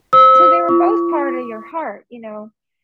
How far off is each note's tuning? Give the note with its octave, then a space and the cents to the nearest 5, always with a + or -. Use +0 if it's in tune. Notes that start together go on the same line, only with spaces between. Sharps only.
C5 +0 E6 -30
F4 -40 C#6 +35